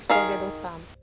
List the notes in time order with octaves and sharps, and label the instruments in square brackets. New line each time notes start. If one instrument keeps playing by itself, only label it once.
[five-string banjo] D#3 G#4 F5